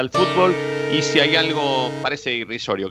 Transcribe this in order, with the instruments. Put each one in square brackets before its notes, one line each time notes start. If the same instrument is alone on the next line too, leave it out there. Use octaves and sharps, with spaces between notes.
[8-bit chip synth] C#3 D#4 [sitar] A3 [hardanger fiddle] A#4 [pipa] D5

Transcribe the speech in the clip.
al fútbol. Y si hay algo, parece irrisorio